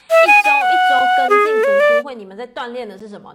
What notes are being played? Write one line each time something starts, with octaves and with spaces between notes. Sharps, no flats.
E5
G#5
G#5
F#5
G#4
A4
C#5
D5